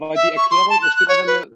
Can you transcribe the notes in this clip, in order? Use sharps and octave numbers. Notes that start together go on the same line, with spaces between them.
E5
C#6
C6
A5
F#6
F#6
C#5
B4